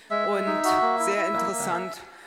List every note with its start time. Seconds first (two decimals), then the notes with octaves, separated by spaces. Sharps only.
0.11 G#3 E5
0.29 G#3
0.47 D#4
0.64 F#4
0.82 A#3
0.99 E4
1.17 E4
1.35 A#3
1.52 A#3
1.70 A#3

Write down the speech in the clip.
und sehr interessant